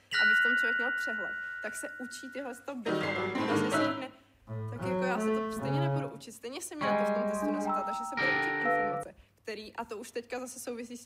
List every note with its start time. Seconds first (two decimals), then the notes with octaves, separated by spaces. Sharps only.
0.11 F6 F#6 A#6 B6 F7 F#7
2.86 D#3 F#3 G3 D#4
3.01 G#1 C7
3.16 F#3 G3
3.35 A2 C4
3.48 D3 D#3 G#3 A#3
3.71 A2 C#4 D#4 E5 E6 F#6
4.47 A2
4.78 F#3
5.15 A3
5.59 C#3
6.81 G3 G#3 C#6 G#6
7.42 D4
7.65 G5 A#5 E6
8.17 D3 G4 A#4
8.65 B4 F5 E6